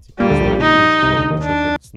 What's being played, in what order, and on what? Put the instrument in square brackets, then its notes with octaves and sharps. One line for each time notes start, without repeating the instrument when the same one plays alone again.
[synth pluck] A#2 A#3 [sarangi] G3
[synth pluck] D2 D3
A#1 A#2
A#1 A#2
[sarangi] D#4
[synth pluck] C2 C3
D2 D3
D#2 D#3
[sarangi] D4